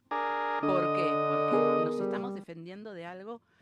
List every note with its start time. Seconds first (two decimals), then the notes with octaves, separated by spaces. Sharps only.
0.11 D4 G#4 A#4
0.63 D3 D4 D#5
1.52 B3 G#4 A#4
1.99 G3